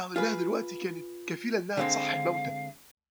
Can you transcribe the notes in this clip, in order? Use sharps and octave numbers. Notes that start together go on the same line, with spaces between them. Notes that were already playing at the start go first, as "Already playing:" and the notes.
F4 G#4 B4
D3 G#3 C4 F5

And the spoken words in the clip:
عملناها دلوقتي كانت كفيلة إنها تصحي الموتى.